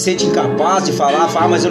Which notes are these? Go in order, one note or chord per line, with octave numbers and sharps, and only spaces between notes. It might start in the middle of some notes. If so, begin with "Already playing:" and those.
G#3 C#4 F4 G#4 C5
D#4
D#4
F4
F4
D#4
A#2 G#3 D#4 F4 G#4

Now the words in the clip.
sente incapaz de falar, fala, ah, mas eu